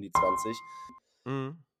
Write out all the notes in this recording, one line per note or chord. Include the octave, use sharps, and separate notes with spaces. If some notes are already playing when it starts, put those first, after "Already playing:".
C6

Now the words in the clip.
die 20. mhm.